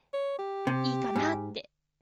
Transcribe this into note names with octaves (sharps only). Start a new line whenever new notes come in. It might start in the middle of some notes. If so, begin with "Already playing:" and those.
C#5
G4
C3
G#2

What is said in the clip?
いいかなって